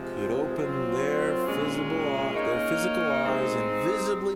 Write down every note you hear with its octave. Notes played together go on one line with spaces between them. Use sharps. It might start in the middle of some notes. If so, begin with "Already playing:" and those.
Already playing: C3 F3 G#3
F#3 C4 F4
A#2 G#3 C#4
A#3 D#4 A#4 C#5
G#3 C4 D#4